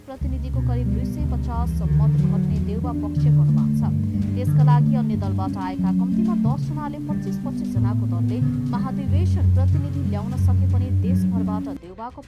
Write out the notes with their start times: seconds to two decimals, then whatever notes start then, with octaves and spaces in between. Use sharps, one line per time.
0.21 C#2
0.54 B2
0.86 G3
1.20 C#2
1.53 E2
1.85 D3
2.18 F#3
2.50 E2
2.84 D4
3.16 D3
3.49 A3
3.81 G2
4.14 G2
4.47 D3
4.80 A3
5.14 G2
5.46 C#4
5.79 F#3
6.12 A3
6.45 C#3
6.78 D4
7.10 G3
7.44 B3
7.76 A2
8.09 B3
8.41 C#3
8.74 G3
9.07 F#2
9.40 F#2
9.73 C#3
10.05 G3
10.38 F#2
10.71 G2
11.04 F#3
11.37 C#4